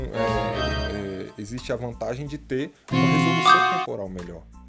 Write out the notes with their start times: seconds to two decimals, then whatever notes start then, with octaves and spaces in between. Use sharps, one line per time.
0.14 A#1 A2 G#4 C#5 F5 A#5
0.54 C#2 B2 D#4 D#5 E5 G6
2.91 B2 E3 C4 F4 F#4
3.46 F#5 D6 D#6 G6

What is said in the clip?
É, é, existe a vantagem de ter uma resolução temporal melhor.